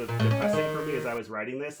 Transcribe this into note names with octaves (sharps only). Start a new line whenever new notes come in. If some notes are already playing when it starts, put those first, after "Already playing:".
A#2
A2
C#4
G#3
D#3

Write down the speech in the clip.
of depressing for me as I was writing this.